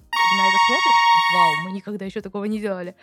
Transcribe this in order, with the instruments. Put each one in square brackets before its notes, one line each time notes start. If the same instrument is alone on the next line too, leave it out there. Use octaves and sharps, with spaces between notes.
[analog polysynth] A#5 C#6